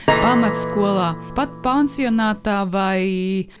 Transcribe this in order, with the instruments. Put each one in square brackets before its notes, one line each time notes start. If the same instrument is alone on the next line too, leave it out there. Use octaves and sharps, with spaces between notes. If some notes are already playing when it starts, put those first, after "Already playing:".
[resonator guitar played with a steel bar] A#2 E3 A4 B4 D#5 A#5